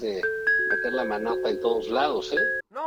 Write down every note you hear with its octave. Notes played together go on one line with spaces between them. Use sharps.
A4 G6
G#6
F#4
G6
C5
F#4
A4
F#4
C5 G#6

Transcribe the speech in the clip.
de meter la manata en todos lados, ¿eh? No,